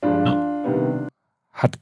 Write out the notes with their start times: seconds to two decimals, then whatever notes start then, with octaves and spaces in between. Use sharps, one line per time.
0.03 G2 F3 G#3 D4 F4
0.64 C3 D#3 G3 B3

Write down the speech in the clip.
Ja. Hat